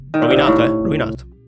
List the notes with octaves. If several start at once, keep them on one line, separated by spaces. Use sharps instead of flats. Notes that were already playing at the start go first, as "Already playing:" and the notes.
D#3
A#2
C3
A#3
A2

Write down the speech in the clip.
Rovinato, eh? Rovinato.